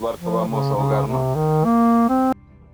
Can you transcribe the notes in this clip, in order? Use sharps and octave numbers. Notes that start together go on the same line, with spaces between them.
F3
C#3
C#3
C3
D#3
A#3
C4